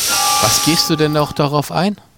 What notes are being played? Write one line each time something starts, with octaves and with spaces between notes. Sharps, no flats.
C#4 E4 G4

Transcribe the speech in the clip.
Was gehst du denn noch darauf ein?